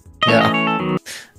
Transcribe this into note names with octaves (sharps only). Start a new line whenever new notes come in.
D#5
E3 A3 C#4 C#5
D#5
C#5
A4
D#3 F#3 B3